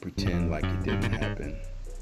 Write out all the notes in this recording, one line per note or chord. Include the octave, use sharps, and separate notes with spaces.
G2
F#2
F2
F#2
G#2
G2
A#2
A2
G#2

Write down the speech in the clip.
pretend like it didn't happen